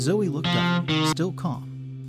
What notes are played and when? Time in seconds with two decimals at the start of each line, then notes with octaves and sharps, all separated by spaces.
0.45 F3
0.89 D#3